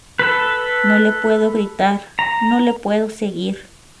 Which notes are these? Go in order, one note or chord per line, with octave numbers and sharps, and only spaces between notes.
A4 B4
A#5